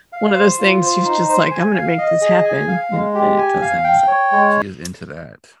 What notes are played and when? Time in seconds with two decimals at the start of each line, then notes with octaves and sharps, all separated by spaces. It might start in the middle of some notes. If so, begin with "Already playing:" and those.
0.13 F5
0.35 C5
0.58 F4
0.82 C5
1.05 D#4
1.29 C5
1.51 G#5
1.74 F5
1.98 D#5
2.21 G#4
2.44 G#5
2.68 F5
2.92 G#3
3.15 G4
3.38 G#5
3.62 F5
3.84 G5
4.07 C#5
4.32 G#3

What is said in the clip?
One of those things. She's just like, "I'm going to make this happen," and then it doesn't. Mhm. So She is into that.